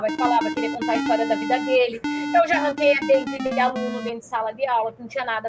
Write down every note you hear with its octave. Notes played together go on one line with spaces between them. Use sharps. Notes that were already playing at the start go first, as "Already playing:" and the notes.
D#4
D#4
D4
D#4
D4
D#4
C#4
D4
D4
C#4
D4
D#4
D4
C#4
C4
A#3
A3